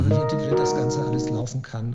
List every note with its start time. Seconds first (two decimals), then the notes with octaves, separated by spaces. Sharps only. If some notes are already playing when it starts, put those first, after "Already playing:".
0.11 C#3 A#4 D#5
0.32 G#3 D#4
0.51 C#3 F#4 A#4
0.72 G#3 D#4
0.93 C#3
1.13 A#3 D#4